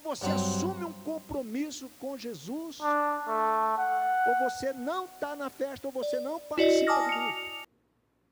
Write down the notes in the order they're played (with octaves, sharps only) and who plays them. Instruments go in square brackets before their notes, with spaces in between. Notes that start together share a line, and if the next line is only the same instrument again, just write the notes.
[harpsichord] G2 F#3 C4
[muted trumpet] D4
A3
F#5
[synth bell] D5
E4 F#4 D5 D#5
G#5 A5 D6 D#6 F6 A#6
C#7 F7